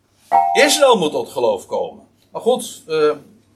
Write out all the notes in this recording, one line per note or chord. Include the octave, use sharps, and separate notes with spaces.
F5 G5 A#5